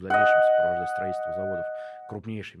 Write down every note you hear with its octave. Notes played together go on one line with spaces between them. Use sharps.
D#5 F#5